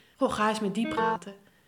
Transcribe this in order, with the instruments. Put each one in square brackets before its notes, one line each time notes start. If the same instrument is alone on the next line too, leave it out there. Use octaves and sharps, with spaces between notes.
[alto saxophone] D#4
[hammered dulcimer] A3 [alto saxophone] A#4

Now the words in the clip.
goh, ga eens met die praten.